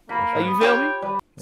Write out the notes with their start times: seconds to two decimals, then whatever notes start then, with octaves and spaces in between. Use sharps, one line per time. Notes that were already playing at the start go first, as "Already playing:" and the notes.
0.09 A#3 B5
0.47 B3
0.61 F4 G4 C#5 G5
1.02 G3 B4